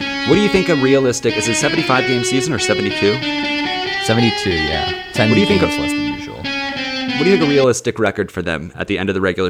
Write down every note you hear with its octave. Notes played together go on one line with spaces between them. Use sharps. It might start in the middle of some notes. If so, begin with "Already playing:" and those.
C#4
D#4
D#4
E4
F4
F#4
F#4
D#4
D4
D4
F#4
G4
G#4
G4
F#4
D4
C#4
C4
B3
C4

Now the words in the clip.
what do you think a realistic is it 75 game season or 72? Seventy-two, yeah, ten What do you think games of- less than usual. What do you think a realistic record for them at the end of the regular